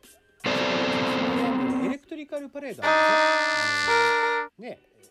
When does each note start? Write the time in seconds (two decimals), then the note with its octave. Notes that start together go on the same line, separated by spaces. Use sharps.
0.46 B3 C4 A4 C5 D5
2.84 D4 D#4
3.88 A#4